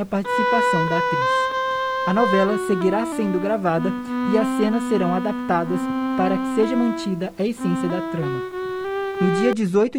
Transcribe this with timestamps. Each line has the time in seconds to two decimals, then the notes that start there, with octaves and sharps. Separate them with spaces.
0.26 B4
0.90 B4
1.21 C5
1.53 C5
2.17 C5
2.49 F#4
2.81 E4
3.12 D4
3.76 B3
4.08 B3
4.40 C4
4.72 B3
5.67 C4
6.63 E4
7.58 C4
7.90 E4
8.22 F#4
8.54 F#4
8.85 G4
9.17 G4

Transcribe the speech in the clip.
a participação da atriz. A novela seguirá sendo gravada e as cenas serão adaptadas para que seja mantida a essência da trama. No dia 18